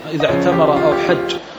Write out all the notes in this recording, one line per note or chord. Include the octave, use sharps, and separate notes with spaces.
D#5
C#2 C#3 F3 C#5
G4
F4
G4
F4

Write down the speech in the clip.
إذا اعتمر أو حج